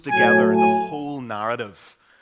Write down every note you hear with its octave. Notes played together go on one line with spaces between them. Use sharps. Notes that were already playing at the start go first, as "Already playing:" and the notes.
A2 F#3 A3 G#5
G#5